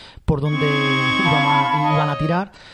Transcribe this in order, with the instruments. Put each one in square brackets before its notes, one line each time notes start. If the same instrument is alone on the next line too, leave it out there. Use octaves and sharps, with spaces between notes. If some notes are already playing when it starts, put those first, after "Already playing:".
[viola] C4 D#4 [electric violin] C#6 G#6
[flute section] F5 A5 B5
[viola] C#5 D#5